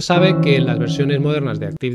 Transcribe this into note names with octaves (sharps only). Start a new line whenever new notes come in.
D#3 E3 C#4 E4 F#4 C5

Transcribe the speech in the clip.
sabe que las versiones modernas de Active